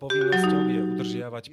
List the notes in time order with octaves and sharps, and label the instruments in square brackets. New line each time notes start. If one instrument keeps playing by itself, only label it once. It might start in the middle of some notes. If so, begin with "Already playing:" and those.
[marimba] G4
F#4
F#3
D#4